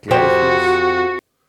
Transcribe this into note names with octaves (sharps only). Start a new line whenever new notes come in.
F2 F#4 G4 C5